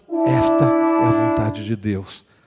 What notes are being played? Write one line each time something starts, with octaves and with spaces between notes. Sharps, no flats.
D4 E4